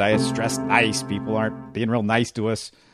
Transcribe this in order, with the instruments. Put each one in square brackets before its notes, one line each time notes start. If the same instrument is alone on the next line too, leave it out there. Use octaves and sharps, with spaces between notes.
[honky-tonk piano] C#2 C3 A3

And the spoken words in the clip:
I stress nice. People aren't being real nice to us.